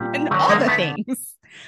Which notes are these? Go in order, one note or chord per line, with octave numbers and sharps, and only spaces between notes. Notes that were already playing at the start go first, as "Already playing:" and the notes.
Already playing: A#2 G3
D3 F#3 A3
G#3 A#3
A3 B3